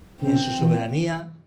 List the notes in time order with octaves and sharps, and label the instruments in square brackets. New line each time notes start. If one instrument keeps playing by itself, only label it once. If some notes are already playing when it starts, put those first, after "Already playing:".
[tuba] C#3 [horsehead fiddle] C4
[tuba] E3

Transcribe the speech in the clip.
en su soberanía,